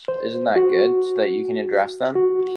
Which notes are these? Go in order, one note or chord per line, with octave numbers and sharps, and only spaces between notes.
C5
F#4
F#4